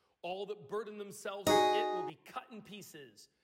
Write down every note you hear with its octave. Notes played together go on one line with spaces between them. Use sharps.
D#4 F#4 G#4 D#5